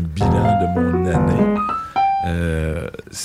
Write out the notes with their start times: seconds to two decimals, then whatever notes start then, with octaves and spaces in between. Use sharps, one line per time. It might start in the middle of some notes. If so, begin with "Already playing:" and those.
0.21 E1
0.45 F5
0.76 B3
0.93 F#4
1.14 G1
1.39 G#3
1.56 D#6
1.69 E6
1.96 G5